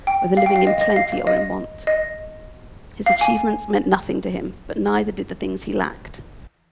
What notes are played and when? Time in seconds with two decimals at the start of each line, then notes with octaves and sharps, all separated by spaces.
0.07 G5
0.37 F5
0.46 G5
0.56 F5
0.67 D#5
0.81 D#5
0.96 F5
1.12 F5
1.27 D#5
1.87 D#5
3.06 F5
3.21 G#5